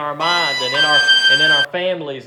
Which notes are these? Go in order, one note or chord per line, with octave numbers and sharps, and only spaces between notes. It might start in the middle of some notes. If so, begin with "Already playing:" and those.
B5
G6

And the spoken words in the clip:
our mind and in our, and in our families